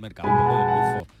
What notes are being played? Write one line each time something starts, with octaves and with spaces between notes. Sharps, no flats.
B2 G#3 G#5 B5
F#5 A5
F#5 A5